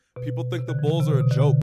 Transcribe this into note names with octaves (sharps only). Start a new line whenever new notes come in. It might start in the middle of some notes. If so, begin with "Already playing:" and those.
B2
C3
D3
E3
D3
C3
B2
B2
D3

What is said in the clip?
People think the Bulls are a joke.